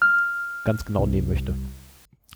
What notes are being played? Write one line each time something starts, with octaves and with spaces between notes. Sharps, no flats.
F6
C2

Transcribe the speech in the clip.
ganz genau nehmen möchte.